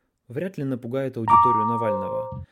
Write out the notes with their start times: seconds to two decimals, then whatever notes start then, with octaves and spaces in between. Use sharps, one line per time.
1.28 A#5 D6
1.85 C5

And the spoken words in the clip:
вряд ли напугает аудиторию Навального.